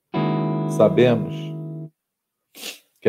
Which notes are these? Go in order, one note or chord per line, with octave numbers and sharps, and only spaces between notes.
D#3 G#3 A#3 C#4 E4 F#4